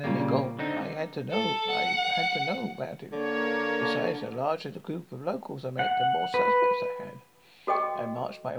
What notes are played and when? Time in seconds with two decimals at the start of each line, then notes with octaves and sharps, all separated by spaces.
0.04 A#2 C#3 G3 A#3
0.59 D3 C4 D#4
1.31 A4
1.69 F#5
3.12 D3 A#3 C#5
5.79 F#5
6.34 B4
7.67 F#4 A4 D#5 G5 C#6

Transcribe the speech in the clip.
a nickel, I had to know. I had to know about it. Besides, the larger the group of locals I met, the more suspects I had. I marched my